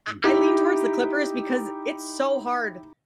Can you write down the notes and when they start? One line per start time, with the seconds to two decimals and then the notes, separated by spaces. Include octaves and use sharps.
0.24 D#4 E4 G4 G5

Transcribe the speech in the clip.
I-, mm. I lean towards the Clippers because it's so hard